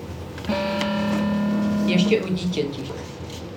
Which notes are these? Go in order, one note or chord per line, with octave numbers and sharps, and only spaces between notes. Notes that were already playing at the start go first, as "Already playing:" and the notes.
G#3 D5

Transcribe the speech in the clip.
ještě o dítěti.